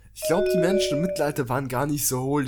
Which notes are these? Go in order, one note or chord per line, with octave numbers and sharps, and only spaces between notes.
D#5
F#4
D#5
F#4
D5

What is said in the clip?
ich glaube, die Menschen im Mittelalter waren gar nicht so hohl.